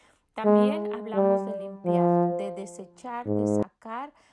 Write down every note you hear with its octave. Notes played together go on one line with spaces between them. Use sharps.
G#3
G3
F3
G#2